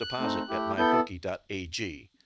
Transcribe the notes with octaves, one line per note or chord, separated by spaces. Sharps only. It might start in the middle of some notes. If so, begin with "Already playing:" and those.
Already playing: F#6
A3 C4 D#4
A3 E4 G4
B3 E4 A4 G6